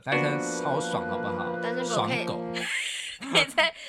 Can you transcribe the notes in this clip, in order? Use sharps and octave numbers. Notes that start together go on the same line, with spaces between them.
F3 A#3 B3 D4 F#4 B4